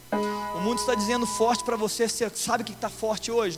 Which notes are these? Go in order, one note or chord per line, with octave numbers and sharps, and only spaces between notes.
G#3 B5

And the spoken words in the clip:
O mundo está dizendo forte para você, você sabe que está forte hoje?